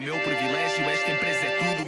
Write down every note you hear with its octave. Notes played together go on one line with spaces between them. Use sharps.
G4 D5 F5 A5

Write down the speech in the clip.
meu privilégio. Esta empresa é tudo